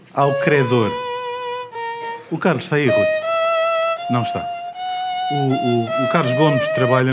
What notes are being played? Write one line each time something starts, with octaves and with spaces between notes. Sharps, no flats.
C#5
B4
A#4
D#5
E5
F5
F#5
F5
E5
D#5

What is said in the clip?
ao credor? O Carlos está aí, Ruth? Não está. O, o, o, Carlos Gomes trabalha